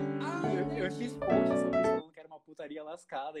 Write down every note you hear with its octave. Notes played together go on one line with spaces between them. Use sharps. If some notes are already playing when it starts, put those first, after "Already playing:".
Already playing: D3 G3 C#4
D3 A3 C#4 F#5
D5
B2 F#3 A3 C#4 E5
D5
E5
A4